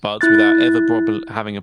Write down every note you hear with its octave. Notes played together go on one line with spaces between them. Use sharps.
E4 F#6 A6